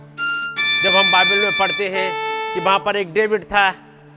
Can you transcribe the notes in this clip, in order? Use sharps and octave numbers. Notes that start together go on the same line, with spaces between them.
F6
D6 A6
A4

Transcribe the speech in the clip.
जब हम बाइबल में पढ़ते हैं कि वहाँ पर एक डेविड था,